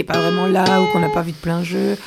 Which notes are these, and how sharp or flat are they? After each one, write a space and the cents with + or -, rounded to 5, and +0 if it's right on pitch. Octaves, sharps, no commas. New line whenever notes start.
G#4 -25
G#4 +35